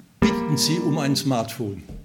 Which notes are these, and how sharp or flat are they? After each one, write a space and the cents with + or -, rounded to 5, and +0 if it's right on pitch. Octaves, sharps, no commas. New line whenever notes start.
G3 +20 A#3 +10